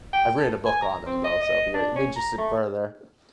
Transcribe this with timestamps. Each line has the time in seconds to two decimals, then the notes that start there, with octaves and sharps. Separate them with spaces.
0.13 G5
0.38 A4
0.66 G#5
0.82 A#5
1.06 C4
1.24 D#5
1.42 D#5
1.74 D4
1.96 C#4
2.16 A#5
2.38 A3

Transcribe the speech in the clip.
I've written a book on him though, so if you're interested further.